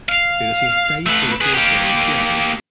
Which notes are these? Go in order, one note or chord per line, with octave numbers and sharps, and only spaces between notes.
F5
A3 B4
G#4 B4
A#3 G4